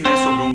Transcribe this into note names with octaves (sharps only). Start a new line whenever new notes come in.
C4